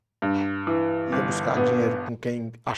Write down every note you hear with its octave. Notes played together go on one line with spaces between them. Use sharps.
G2
E3
G1
B3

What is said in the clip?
Ia buscar dinheiro com quem